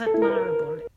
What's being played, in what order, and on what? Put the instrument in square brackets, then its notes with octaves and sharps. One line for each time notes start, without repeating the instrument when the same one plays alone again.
[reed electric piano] A4
E4
A#4
B4
A#4